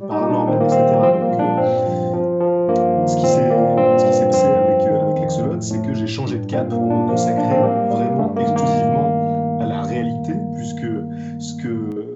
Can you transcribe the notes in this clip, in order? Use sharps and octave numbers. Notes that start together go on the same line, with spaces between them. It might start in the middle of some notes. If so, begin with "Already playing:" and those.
Already playing: G3
D#4
A#2
D4
D#3 C4
A#3
G3 C4
F3 C4
A#3
A#2
D4
G2 C4
F3
F3
F3
G2 A#3
D#3
A#2 C4
A#2 A#3
G2 C4
G2
F2 C4
F3
D#3
F2
A2
A2
G2
G2
A#2 C4
A#3
A#2
D4
F3 A#3
A2 D4
C4
G3 A#3
G3
G2 A3
A#3
D#3
A#3